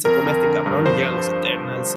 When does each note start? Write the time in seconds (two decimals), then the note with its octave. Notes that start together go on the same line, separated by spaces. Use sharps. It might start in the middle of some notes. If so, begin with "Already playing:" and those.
0.05 F2 A#4
0.26 F2
0.46 D3
0.66 G2
0.86 F3 C5